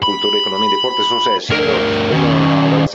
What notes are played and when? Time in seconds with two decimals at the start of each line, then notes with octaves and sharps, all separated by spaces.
0.02 B5
1.50 D2 A#4
2.12 D#3 C#4